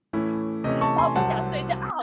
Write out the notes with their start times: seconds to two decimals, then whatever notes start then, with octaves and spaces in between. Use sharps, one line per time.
0.13 A2 E3 A3 C#4 E4
0.64 C3 E3 A3 C#4 D#5
0.81 A5 C#6
0.98 G#5 C6
1.15 C2 C3 F#3 C4 F#5 A5